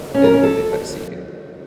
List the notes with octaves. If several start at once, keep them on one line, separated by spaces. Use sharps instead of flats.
C#4
A#4
C#4
A4